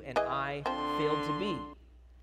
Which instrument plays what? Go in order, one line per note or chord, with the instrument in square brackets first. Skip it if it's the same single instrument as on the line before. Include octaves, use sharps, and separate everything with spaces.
[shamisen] E3 G#4 D#5
[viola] D3 C6 [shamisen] F3 C4